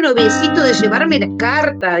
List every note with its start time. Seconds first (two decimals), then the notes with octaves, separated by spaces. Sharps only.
0.18 G2 C4 D#4
0.48 D#3
0.79 G3
1.10 G2
1.39 G2